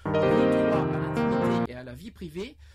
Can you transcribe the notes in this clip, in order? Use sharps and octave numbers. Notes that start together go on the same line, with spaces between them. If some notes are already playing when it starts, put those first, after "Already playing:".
G2 D#3
A#4 D#5
G4 C5
A#3 D#4
C4
F2 C3 D#3
A#3
C4
A#2 F3 A#3